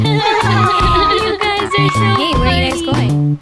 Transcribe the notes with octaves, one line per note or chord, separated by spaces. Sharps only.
G#5
A#5
C6
D#6
C#6
C6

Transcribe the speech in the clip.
you guys are so Hey, where are you guys going?